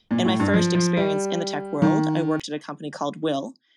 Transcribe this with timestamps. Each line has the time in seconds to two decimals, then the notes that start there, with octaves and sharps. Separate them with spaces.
0.11 A#2
0.25 A2
0.40 G2
0.54 F3
0.75 F3
0.97 G3
1.82 D#3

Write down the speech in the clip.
in my first experience in the tech world, I worked at a company called WHILL,